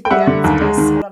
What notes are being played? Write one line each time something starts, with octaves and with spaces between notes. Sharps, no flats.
G5
G3 E5 F#5
D3
D#2
G#3
D#3